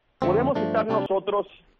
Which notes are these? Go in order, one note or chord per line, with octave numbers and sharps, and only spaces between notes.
F2 D3 F3 A3 C4
G2 F3 A3 D4
C3 G3 D4